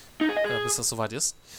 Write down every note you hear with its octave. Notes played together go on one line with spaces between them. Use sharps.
D#4
G#4
D#5
G#4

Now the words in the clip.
äh, bis das soweit ist.